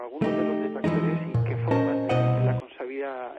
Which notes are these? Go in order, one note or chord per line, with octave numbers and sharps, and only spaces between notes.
A3 D#4 G4
E3 F3 G#3 D#4
A#2
C#4 F#4 A#4 C5 D#5 A5
C2 B2 E4 C5 D#5 F#5